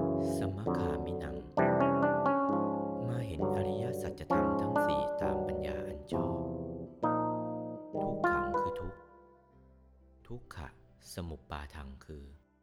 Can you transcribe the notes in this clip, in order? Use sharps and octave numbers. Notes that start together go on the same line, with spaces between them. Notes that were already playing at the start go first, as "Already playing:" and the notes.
Already playing: F#2 C#3 E3
F2 D3 F#3
F2 C3 E3 G3 D4
C#4
D4
C#4
G#2 F3
G2 D3 F#3
G#2 F3 C#4
D4
G2 D#3 F#3
E2 C3 F3
A#2 F3 D#4
G#2 D#3 G3
F4
B4